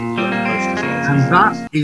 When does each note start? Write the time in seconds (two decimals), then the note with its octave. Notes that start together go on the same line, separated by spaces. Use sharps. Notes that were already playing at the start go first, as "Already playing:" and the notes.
Already playing: A#2
0.18 G3 C4
0.32 A#3
0.45 F2 C4
0.77 G#3
0.83 C#3 A#3
1.14 F2